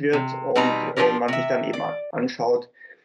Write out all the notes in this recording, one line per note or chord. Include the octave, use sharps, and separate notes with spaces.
C3
B2 G3 C4 D#4 B4 A#5
F3 C#4 D4 F4 G4 A#4
C3 E5
D5